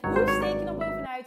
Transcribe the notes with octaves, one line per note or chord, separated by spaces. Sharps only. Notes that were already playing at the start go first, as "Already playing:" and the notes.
G#1 G2 D#3 F#3 C#5
C5
C#5
D5
E5